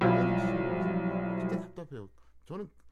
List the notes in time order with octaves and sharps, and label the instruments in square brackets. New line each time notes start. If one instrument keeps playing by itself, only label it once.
[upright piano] B1 F4 [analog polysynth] F3 G3 E4